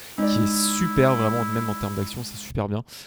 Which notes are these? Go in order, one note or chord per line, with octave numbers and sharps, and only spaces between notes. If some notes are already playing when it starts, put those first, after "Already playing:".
G#3 D#4 E4 D5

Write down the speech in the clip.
qui est super vraiment même en termes d'action c'est super bien.